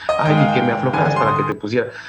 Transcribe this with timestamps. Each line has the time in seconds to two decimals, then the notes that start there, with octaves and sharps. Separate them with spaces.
0.09 D#5
0.25 G#2 D#3 G#3 G5
0.37 F5
0.48 G5
0.93 G2 D3 G3 G#5
1.05 G#5
1.16 C6
1.27 D#6